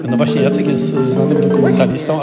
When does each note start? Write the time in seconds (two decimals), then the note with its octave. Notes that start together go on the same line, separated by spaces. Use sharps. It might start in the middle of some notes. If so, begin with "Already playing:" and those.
0.08 A#3
0.22 D#3
0.28 A4
0.37 F#3 G#4
0.52 D4
0.66 A#3 G4
0.81 D#3
0.96 B3 G4
1.12 F#3 A4
1.25 D4
1.31 A#4
1.36 F#3 A4
1.50 A4
1.56 B3 G#4
1.71 F#3